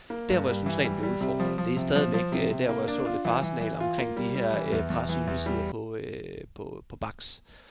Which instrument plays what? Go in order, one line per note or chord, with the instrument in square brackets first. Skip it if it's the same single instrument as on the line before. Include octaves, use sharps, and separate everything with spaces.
[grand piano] A#3
G2
G3
E3
G3
G3
C3
F3
F3
C3
F3
F3
C3
C3
A#3
D4
F4
E3
E3
E3
F4
A#3
G3
G3
E3
E2
E2
E3
E2
G3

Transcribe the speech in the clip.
Der, hvor jeg synes, ren bliver udfordret, det er stadigvæk øh, der, hvor jeg så lidt faresignaler omkring de her øh, pressede ydersider på, øh, på, på baks,